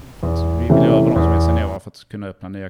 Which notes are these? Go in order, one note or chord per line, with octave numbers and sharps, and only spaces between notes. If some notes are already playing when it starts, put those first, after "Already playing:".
E2
C3 E3 A3 C#4
E2